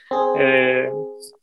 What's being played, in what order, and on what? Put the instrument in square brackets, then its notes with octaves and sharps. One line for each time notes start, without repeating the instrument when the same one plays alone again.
[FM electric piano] C4 G#4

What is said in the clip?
Eh,